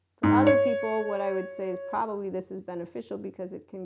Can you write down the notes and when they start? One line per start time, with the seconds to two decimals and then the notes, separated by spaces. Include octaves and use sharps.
0.23 G#2
0.47 C#5